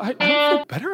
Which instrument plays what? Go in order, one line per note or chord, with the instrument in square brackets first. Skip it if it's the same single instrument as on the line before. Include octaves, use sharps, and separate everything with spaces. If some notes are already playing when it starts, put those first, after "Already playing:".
[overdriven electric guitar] D4